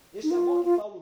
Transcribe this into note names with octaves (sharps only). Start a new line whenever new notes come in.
D#4
F4
F4